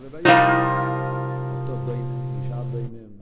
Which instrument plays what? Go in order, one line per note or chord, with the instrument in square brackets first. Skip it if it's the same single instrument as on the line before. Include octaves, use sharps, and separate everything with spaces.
[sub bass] C3 [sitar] F3 A#4 [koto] G3 D#4 [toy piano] E4 F5